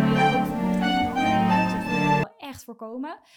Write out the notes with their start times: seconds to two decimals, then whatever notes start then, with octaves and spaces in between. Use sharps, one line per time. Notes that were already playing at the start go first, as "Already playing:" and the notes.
Already playing: D3 F#3 A3 C4
0.16 G5
0.49 F#3 A#3 D4
0.83 F#5
1.16 A2 F#3 C4 D#4 G5
1.50 A5
1.84 D3 F#3 A#3 D4 A5